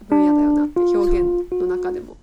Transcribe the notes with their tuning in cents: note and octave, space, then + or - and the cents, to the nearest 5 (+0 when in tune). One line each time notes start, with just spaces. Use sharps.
D4 +10
F4 +10
F#4 -40